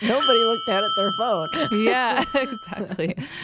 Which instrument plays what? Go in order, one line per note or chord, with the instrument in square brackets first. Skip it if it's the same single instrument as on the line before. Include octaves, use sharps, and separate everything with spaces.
[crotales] E6 F#7 G7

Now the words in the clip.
Nobody looked at at their phone. yeah, exactly.